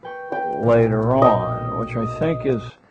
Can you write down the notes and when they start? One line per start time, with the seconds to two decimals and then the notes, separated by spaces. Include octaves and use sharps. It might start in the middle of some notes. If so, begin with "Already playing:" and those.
0.03 B4 G5 C#6
0.32 B4 G5
0.63 B1 A#2
1.22 D#5 G5